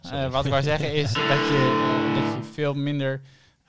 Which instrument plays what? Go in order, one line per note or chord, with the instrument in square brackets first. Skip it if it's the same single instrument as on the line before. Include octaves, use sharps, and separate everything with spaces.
[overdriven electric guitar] A2 D3